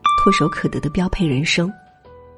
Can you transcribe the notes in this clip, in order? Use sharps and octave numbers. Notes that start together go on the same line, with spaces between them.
D6